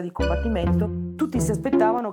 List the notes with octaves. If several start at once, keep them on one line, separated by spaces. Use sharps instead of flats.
C#2 B4 D5 F#6 D#7
F2 F3
D2 E3
C#4 F4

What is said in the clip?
di combattimento, tutti si aspettavano